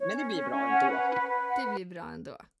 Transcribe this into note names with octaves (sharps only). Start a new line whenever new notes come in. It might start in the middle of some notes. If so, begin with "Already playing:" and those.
Already playing: C#5
C#4
C#4
C#4
F#5
B4
B4
B4
F#5